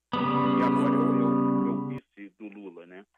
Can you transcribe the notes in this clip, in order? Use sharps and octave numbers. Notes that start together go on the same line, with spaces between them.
C#3 G3 B3